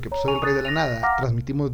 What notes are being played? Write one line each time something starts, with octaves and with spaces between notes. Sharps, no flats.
C#5 A#5
G#5 C#6 D#7 F7
D#6 F#6 A6
A#6 D#7 F7
F5 F#5 A#5 D6 F6 A#6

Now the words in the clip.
que pues, soy el rey de la nada, transmitimos